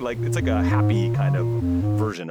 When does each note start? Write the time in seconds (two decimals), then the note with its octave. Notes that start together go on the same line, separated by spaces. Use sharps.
0.10 A#2
0.41 F2
0.70 G#2
0.93 A#2
1.15 C#3
1.38 A#2
1.61 F2
1.82 G#2